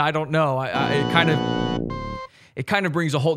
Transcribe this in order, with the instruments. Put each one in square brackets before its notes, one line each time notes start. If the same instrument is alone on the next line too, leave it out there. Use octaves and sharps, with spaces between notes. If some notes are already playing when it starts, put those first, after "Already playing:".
[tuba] A#1 [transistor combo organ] B2 F#5
[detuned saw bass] D1
[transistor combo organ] C5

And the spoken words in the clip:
I don't know. I, I it kind of, it kind of brings a whole.